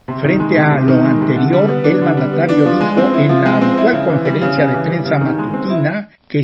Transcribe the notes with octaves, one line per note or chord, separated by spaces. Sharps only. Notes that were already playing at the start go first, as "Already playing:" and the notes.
C3
D#3
G#3
C3
C3
D#3
G#3
C3
D3
G3
B3
D4
D3
G3
B3
D4
F3
G#3
C4
E4
F3
G#3
C4
E4
C#3
E3
G3
C#3
C#3
E3
G3
C#3
D#3
G#3
C4
E4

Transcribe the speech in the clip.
Frente a lo anterior, el mandatario dijo en la habitual conferencia de prensa matutina que